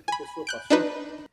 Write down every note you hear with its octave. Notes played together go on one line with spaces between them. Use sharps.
G#5 B5
F#6 G6 D7
D4 D#4 B4